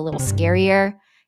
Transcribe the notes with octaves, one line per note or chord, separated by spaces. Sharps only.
D3
C3
G2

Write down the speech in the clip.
a little scarier.